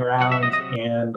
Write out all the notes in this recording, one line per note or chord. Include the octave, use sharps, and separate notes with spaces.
C3 D#3 F#3 F#5
E5
D#5
D#5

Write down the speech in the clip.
around and